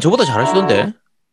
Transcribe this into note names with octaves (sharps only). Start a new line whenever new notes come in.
A#5
D3 E4 F#4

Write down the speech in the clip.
저보다 잘하시던데.